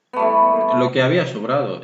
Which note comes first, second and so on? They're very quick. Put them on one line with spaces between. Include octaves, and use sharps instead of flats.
B3 A3 G3 E3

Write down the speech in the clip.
lo que había sobrado.